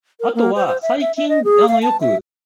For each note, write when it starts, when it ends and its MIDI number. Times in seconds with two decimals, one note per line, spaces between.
0.20 0.31 70
0.35 0.51 58
0.56 0.65 72
0.68 0.78 72
0.82 0.95 76
1.01 1.12 76
1.17 1.28 76
1.29 1.43 75
1.44 1.65 68
1.68 1.78 77
1.83 1.97 81
2.01 2.16 76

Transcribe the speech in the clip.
あとは最近、あの、よく、